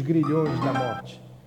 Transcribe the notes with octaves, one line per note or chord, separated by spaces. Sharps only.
D6 D#6
E2 E3
F1 C#4 C6
G5 E6 G6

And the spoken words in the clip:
grilhões da morte